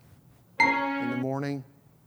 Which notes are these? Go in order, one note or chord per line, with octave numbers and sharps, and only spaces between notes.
C#4 A#5 C7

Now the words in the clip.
in the morning.